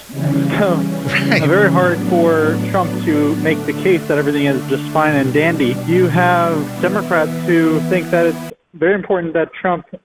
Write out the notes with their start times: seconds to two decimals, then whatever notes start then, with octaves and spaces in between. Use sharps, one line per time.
0.11 C#3 E3 G3 C#4
1.76 A2 F#3 B3 D4
3.41 D3 A3 D4
5.07 B2 G3 D4
6.72 E3 B3 E4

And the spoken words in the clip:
And so right. Uh, very hard for Trump to make the case that everything is just fine and dandy. You have Democrats who think that it's very important that Trump